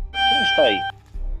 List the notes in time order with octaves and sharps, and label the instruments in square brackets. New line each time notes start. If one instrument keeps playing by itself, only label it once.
[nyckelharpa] G5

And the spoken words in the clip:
Quem está aí?